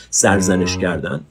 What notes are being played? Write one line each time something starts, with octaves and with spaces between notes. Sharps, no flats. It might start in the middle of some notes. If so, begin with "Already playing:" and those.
F#2